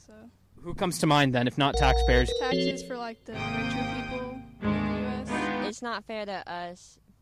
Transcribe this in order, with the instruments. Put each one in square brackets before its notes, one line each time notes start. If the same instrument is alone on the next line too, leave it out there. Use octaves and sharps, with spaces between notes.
[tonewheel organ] A#1 A#4 F#5
A#4 B4
F3 C4 F#4 A4 C#5
[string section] G#1 C3 A#3 G5 D#6
D2 G#2 D#3 G#3 D4
G#3 B3 D4 D#4 F4 G4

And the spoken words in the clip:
So Who comes to mind then, if not taxpayers? taxes for like the richer people in the U.S. It's not fair to us